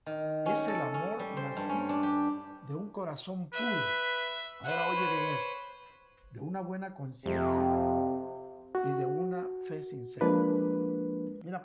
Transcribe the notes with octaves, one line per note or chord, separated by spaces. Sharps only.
D#3
C#4
A4
C#4
G3
C5
G2
C#4
D4
G4
B4 E5
B4 C5 F#5
C#5
F2 C3
F#4
F3 G#3 A#3 D4 B4